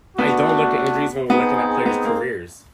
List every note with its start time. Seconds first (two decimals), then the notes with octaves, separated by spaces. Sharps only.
0.18 A3 B3 D4 F#4
1.30 B3 C4 D#4 G#4
1.86 B3
2.05 A#3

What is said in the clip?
I don't look at injuries when we're looking at players' careers.